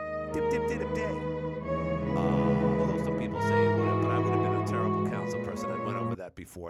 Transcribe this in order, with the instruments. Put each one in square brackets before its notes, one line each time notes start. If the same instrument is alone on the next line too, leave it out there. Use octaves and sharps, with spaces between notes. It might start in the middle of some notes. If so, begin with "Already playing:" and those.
Already playing: [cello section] D#2 D#3 G#3 D#5
A#4
B4
D#2 C#3 E3 G#3 C#5
B4
G#2 E3 G#3 A#4
F#4
F#4
A#2 G#3 B4
C#5